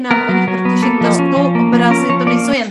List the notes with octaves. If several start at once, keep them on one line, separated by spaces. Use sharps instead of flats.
B3 A#4
F#3
F#3
B3
A#3 A4
F3
C#4
F3
A#3
F3
C#4 A#4
F3 C#5
A#3 D5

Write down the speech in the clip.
nám o nich, protože to no. jsou obrazy, to nejsou jen